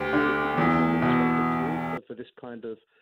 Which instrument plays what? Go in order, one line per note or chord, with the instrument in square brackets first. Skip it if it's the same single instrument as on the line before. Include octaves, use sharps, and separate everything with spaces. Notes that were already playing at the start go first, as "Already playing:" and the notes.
Already playing: [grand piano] D2 G4
D3
E2
B2